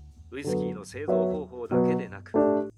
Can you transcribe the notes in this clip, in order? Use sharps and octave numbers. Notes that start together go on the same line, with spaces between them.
D3 F#3 B3
F#3 B3 F#4 C#5 E5
B2 F#3 B3
A3 D4 G4 D5